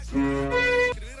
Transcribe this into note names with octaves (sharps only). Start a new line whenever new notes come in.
C#3
B4